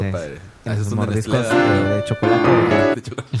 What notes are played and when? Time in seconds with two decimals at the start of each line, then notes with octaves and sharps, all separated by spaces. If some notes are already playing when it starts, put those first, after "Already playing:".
1.50 C3 D4 F4 F#6
1.86 D5
2.23 A2 D4 F4
2.44 G#1 F2 A#2 E3 F4 D#6
2.70 D4 E4 F#4 G#4 C#5 E5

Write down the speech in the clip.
compadre. Ah, esos ¿Los son de mordiscos eh, ¿no? de chocolate o de qué? De chocolate.